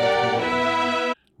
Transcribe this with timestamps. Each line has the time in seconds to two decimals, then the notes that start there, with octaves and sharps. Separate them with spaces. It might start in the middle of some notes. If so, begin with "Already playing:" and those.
Already playing: G4 A#4 D5 F#5
0.38 B3 E4 B4 E5